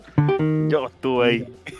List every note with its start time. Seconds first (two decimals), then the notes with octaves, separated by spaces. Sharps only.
0.18 D3
0.29 G4
0.39 D#3